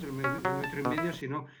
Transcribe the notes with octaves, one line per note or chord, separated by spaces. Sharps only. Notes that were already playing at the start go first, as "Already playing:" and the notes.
C#4
F#3
A5
B2
E4